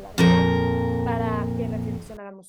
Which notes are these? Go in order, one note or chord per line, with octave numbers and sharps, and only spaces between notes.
F2 A#2 A#4